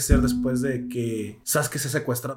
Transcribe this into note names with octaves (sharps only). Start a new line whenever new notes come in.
B3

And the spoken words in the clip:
ser después de que Sasuke se secuestra.